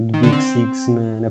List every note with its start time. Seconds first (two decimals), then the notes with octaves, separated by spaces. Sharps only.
0.14 D#3
0.23 D3
0.32 C4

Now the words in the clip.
de Big Six na, na